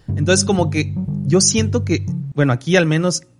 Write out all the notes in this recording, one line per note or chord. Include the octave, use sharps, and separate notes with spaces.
G2 D3 A3
G#3
G3
G#3
G2 D3
F#3
G2 D3 G3
G2 D3
C#3 F3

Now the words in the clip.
Entonces como que yo siento que, bueno, aquí al menos